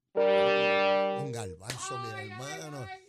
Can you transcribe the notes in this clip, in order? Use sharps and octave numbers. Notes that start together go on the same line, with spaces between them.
G3 D4 A#4